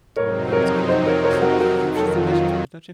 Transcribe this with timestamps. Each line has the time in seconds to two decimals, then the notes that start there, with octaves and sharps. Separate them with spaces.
0.16 F2 C3 F#3 C4 D#4 A#4 C#5
0.52 A#4 C#5
0.88 C5 D#5
1.06 A#4 C#5
1.24 A#4 C#5
1.42 F#4 A#4
1.60 F2 D#3 F#3 F#4 A#4
1.95 A4
2.06 A#4
2.15 F4 A4
2.31 F4